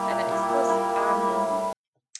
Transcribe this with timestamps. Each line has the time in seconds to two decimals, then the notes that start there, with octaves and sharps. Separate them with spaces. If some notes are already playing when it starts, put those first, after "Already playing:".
Already playing: G3 A#3 E4
0.10 A#2
0.31 G3 A#3 E4
0.50 A#2
0.69 G3 A#3 E4
0.89 A#2
1.07 G3 A#3 E4
1.28 A2
1.47 G3 D4